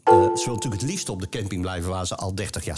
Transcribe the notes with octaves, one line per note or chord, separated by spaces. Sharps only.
F4 A4 B4 G5 A5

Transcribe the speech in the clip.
Eh, ze willen natuurlijk het liefst op de camping blijven waar ze al 30 jaar